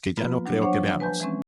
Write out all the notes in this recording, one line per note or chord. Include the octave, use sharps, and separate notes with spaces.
F3 A#3 B3 F4 B4
F#3 G3 D4
D4 C5 C#5 F#5 C#6
F3
B4 G#5 A5 G6
E3 G#3 C4 C#4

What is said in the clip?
que ya no creo que veamos.